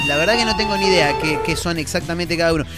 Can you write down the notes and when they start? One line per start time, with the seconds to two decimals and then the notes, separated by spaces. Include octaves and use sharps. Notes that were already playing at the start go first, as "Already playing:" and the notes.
Already playing: A#5
0.09 E4
0.33 F#4 A5
0.59 G4
0.84 G#4
0.96 G4
1.09 A4
1.22 A#4
1.34 A4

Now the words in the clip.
La verdad que no tengo ni idea qué, son exactamente cada uno.